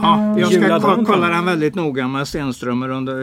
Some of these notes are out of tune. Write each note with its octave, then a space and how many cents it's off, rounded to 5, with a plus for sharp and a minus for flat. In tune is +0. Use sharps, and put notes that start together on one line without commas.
G#3 +35